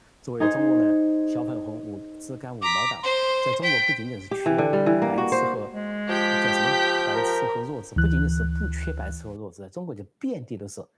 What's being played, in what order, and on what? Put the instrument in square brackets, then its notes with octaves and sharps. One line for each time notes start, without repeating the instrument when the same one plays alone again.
[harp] D#4 G#4 C5
[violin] A#5 B6 [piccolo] D6
[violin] C5 [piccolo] C6
[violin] G5 [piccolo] B6
[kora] G4
E3
D3
G3
E3
A#3
F#4
C5
[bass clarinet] G#3
[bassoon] F3 [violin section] G4 G6 B6
[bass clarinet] A#4
[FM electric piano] D2 E3 F#6